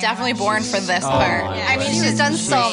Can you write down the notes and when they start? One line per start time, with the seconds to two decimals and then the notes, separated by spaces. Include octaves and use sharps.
0.19 A2 B3 A#5
1.10 F#2 F#3 D4 C5
1.86 A#2 E3 A3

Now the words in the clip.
definitely born for this Oh part. my I mean, word. she's She done so great.